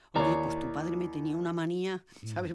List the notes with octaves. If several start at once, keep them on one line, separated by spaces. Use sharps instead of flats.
D#2 E4 C#5 D5 A#5